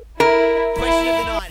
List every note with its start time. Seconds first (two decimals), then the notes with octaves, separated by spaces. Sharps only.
0.20 E4 A#4
0.74 E4